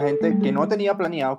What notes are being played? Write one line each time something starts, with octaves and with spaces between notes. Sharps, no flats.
A4
A4
A3
G3
G#4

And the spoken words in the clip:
gente que no tenía planeado,